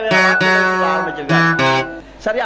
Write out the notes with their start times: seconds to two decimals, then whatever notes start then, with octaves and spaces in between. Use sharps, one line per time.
0.11 F#3
0.41 F#3
1.29 E3
1.59 C3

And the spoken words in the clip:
வேற வார்த்தைகள் சொல்ல ஆரம்பிச்சிருக்காங்க. சரி